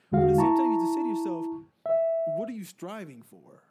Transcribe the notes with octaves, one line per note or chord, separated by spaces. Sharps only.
E2 D3 G#3 F#4 F5
E4 A5 A#5 C#6
E5